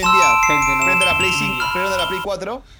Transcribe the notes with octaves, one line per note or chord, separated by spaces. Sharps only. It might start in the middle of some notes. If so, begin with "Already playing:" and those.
A5 C6 E6 E7
D7
C7
D7
E7
G7
F7
B5 F6
G7